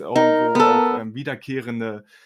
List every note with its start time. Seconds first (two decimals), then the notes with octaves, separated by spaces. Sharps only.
0.16 D#4 A#4
0.55 B3 A4